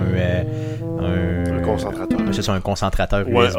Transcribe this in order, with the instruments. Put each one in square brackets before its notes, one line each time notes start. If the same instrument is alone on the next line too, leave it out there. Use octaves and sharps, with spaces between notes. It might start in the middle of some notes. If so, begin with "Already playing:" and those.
Already playing: [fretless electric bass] A2 C3 [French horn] E3
[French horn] D#3
E3
C4
E4
[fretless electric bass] B3
A3
G3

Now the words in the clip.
euh, un, Un concentrateur. c'est ça, un concentrateur Ou un USB.